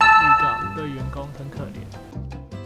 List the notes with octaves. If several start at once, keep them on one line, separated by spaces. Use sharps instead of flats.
A5 E6